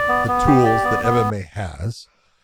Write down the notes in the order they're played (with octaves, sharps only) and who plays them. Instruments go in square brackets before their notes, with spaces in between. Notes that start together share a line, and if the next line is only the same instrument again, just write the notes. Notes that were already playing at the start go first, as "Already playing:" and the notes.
Already playing: [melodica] D5
B3
B3
G4
D5
B3
B3